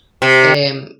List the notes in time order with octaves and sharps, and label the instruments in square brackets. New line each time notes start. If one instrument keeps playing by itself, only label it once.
[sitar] C3